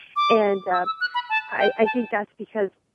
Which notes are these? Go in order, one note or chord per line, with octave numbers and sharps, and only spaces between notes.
D6
E6
E6
F#6
B5
A5
G5
A5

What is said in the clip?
And uh, I, I think that's because